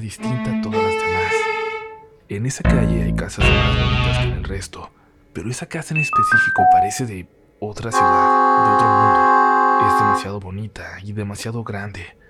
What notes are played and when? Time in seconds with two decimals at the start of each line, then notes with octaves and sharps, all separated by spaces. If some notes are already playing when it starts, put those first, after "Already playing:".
0.19 A3
0.72 A4
2.64 A1
3.40 F#1 C#2 B2
5.96 E7
6.13 D#6
6.32 G6
6.58 F#5
7.92 C4 F#4 G#4 C5